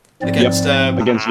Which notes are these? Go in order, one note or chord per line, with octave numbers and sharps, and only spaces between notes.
G#2 F3 C4 D5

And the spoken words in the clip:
against um, against ah.